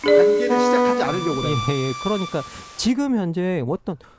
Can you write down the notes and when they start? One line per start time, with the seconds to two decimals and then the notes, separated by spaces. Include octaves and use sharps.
0.04 D4 G#4 D5
0.49 B3
1.08 D6